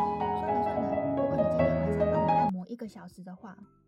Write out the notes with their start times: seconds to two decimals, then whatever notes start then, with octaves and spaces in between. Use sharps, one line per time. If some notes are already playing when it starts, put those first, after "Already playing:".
Already playing: E2 G#3 G#5 B5
0.20 G#3 F#5 A#5
0.47 G#3 E5 G#5
0.66 E5
0.76 C#3 D#5 F#5
0.92 E5
0.96 D#5
1.04 C#3
1.17 C#5
1.30 E2
1.38 D#5
1.59 E2 C#5 E5
1.86 G#3
2.00 D#5
2.14 E2 A#5
2.28 G#5